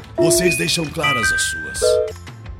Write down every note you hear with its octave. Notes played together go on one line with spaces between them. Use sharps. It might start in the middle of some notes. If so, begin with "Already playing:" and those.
F4 E5
D#7
D#6 B6 D7 F#7
G6
A4 B4 D#5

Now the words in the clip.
vocês deixam claras as suas.